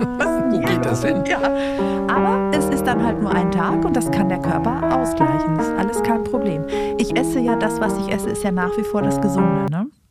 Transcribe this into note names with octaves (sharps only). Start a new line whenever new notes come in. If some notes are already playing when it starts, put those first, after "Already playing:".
Already playing: B3
E4
B2
C#4
C#4
G3
G3
D#2
E2
G3
E3
C#3
E2
E4
D#4
A#3
G#3
C#4
G#3
E3
A#3
G3
G#4
G#4
C#3
G3